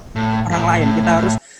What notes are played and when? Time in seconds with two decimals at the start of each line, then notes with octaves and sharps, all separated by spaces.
0.16 A2
0.51 G#2
0.59 A2
0.81 A2
1.03 A2
1.17 A2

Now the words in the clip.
orang lain, kita harus